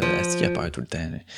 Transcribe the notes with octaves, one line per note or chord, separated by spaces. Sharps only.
F3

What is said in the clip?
Asti qu'il a peur tout le temps.